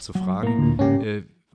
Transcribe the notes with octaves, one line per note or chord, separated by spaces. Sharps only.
F#3
A2 A#3 A#5
D2 A#2
G#2 C#3 A#3 C#4 G4